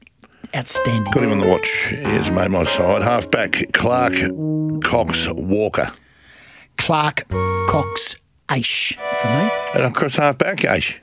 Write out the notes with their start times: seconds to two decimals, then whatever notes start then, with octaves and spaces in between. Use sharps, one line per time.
0.75 C5
1.07 G5
1.18 C#3
1.43 A4
2.05 D2
2.25 D#4
2.65 C#4 D#4 G#4 C5
3.89 F#2
4.36 D#3
4.81 E2
7.31 F#2 A#4 C#6
8.99 B4 D5 E5 F#5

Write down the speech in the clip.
outstanding. Got him on the watch. He has made my side. Halfback Clark Cox Walker. Clark Cox Aish for me. And of course, halfback Ash.